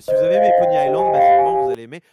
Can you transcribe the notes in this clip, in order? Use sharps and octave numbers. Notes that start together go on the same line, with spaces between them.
C5 D#5
D#5
F5
C5
G5
G4 D#5
G#5
G5
F5
G4
G#5